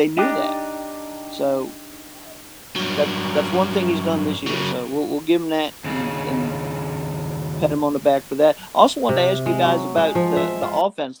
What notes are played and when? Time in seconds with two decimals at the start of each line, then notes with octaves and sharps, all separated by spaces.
0.17 D4 D#4 G4
2.76 G2 F#3
4.47 C#3 F#3
5.84 D#2 C#3
9.09 C3
9.46 G#3
9.64 F#3
9.97 G#3
10.15 F3
10.36 E5
10.62 F4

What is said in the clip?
they knew that. So that's that's one thing he's done this year. So we'll we'll give him that and and pat him on the back for that. I also wanted to ask you guys about the the offense.